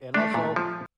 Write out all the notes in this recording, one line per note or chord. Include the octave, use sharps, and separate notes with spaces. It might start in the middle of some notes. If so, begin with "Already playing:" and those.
A3 D4
A#2
F3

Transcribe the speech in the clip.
And also,